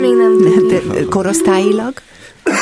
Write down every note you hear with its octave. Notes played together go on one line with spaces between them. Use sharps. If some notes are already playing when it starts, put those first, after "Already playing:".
Already playing: F#4
E4
F#4
G4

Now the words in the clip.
Még nem Nem, tudjuk. de korosztályilag?